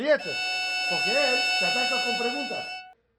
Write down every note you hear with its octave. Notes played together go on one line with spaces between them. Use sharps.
F#5 E7